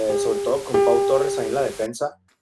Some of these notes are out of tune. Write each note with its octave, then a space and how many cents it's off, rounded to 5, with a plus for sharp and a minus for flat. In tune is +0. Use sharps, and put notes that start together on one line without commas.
G4 +40
G4 +25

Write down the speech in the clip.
sobre todo con Pau Torres ahí en la defensa